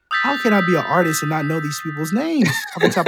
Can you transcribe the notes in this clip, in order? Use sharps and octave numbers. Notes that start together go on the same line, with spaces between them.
D#6 E6 G6 A6 B6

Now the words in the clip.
how can I be an artist and not know these people's names off the top